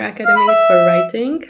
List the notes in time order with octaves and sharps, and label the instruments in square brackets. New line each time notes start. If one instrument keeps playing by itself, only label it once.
[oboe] F5
B5
E5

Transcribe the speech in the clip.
Academy for Writing.